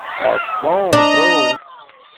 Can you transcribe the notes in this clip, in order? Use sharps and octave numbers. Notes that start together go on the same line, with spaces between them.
D4 D#5 A#5